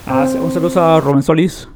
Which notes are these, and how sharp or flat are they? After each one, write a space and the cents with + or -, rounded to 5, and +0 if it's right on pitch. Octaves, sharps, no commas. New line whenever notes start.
C4 +0 G5 +0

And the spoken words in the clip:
Ah, un saludo a Rubén Solís.